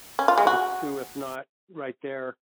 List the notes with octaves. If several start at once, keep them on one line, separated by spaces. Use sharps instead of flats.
C#4
F4
G#3
F#4